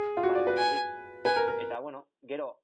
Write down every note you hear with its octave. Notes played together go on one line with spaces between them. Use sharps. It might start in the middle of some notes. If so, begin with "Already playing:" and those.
Already playing: G#4
F4
F#4
D5
B4
G#5
B4 G#5
A#4
A#4